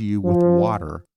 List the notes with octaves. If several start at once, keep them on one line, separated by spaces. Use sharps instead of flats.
F3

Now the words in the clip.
you with water